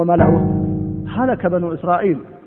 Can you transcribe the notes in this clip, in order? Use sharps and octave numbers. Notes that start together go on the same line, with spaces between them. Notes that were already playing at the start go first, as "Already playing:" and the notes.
F#1 G#2 D#3 F#3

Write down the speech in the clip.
وملأه. هلك بنو إسرائيل.